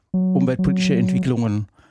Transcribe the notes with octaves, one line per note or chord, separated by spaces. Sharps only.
F#3
F#3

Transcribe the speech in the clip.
umweltpolitische Entwicklungen